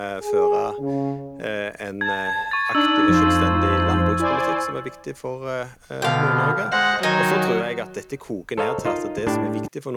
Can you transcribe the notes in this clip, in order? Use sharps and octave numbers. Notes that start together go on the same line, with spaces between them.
G#4
C#3
A5 G#6
C#6 G#6 A6
D4 D#4 E6 G#6 F#7
F2 F3 C5
E4 C5 D5 G#5
B2 D3 B3 F5 G5
G#3 C5 F#5 A#6
D#3 F#3 D#4 G#5
A4 C5 C#5 D#5 F5 A#5
D#4 F4 A#4 D#5
A2 D4 G4 A5